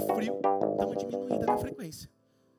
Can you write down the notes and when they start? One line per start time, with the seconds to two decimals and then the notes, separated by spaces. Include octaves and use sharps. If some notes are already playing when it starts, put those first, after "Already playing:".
Already playing: G#1
0.09 G2 F#4
0.27 G2
0.44 G2 G4
0.61 G#1
0.79 G2
0.96 G2
1.13 G2
1.31 G#1
1.48 B2 G#4